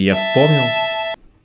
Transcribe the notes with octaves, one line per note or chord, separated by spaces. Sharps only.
E5 A5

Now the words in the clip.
я вспомнил.